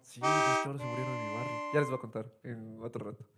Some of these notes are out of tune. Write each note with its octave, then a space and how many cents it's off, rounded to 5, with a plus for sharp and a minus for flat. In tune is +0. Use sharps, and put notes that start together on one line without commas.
D#4 +35 G4 +0
D4 +0 C6 +0